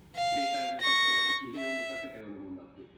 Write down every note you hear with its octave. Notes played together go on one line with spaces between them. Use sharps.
F5
C#6 A#6
E5